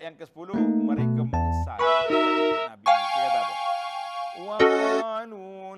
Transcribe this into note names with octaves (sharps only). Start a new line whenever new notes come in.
A3 A#3 D#4
B2 A3
E2 A5
B4 E5 G#5 B5 C#6
D#4 F#4 A#4 E5
F5 G5 G#5 C#6
C#4 F#4 A4 D#5